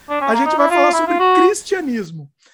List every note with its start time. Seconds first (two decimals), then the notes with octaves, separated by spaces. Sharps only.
0.09 D4
0.21 C#4
0.33 A#3
0.45 D#4
0.58 E4
0.70 F4
0.93 E4
1.07 F4
1.19 F#4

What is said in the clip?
A gente vai falar sobre cristianismo.